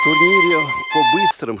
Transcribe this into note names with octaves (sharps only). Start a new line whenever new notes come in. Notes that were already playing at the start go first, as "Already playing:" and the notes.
Already playing: C6
A5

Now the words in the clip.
турнире по быстрым